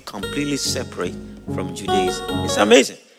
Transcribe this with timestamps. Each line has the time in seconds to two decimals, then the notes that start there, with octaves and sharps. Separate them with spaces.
0.22 G#1 A#4
0.65 F#2 C#3 G#3 C#4
1.05 G#1
1.47 F#2 C#3 G#3 C#4
1.87 G#1 F#4
2.08 A#4
2.29 F#2 C#3 G#3 C#4 A#4
2.49 C#5